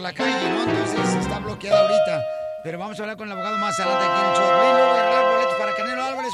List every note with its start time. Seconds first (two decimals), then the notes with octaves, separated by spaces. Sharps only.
0.19 C4 A4 C5 F#5 A5 A#5
0.41 E4 F#4 G#4 A5
0.66 A2 E3 D#4 F#4 G4
0.96 B2 F#3 B3 C4 G4 A#4
1.22 C#2 C5
1.71 D#5 F5
3.34 E5
3.84 F3 C4 C5